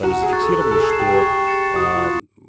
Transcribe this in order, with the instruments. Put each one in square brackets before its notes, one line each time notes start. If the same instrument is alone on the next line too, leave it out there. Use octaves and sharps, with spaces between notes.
[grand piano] F#4 [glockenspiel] A#5
[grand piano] G#4
[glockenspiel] C#6 F#6 A6
[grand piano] A4
[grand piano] A4 [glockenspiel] F#6
[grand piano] A4
G#4
[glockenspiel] A6 C7 E7
[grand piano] G4
G#4
[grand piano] G4 [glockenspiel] C#6
[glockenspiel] F#6 A6 C#7 E7
[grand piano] F#4 [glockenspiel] D#6
[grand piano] F4
[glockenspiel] F#6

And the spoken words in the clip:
они зафиксировали, что э,